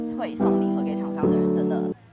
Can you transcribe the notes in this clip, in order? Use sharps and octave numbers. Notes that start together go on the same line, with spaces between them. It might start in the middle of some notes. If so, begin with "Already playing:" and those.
Already playing: A#3 D#4
G3 B3 E4 G4 B4
D3 F#3 A3